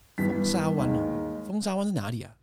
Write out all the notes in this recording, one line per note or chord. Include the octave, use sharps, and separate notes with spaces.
G2 E3 G3 B3 B6
D#2 D#3 G#3